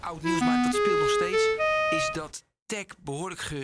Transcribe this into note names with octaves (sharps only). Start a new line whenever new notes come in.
E4
B3
G#4
A4
D#5